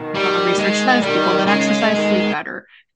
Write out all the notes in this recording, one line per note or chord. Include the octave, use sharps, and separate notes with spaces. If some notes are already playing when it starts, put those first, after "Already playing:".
Already playing: B2 D#3
G3
G#3
B2 D#3 G3
C#3 G#3
B2 D#3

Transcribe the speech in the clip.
Uh, research says people that exercise sleep better.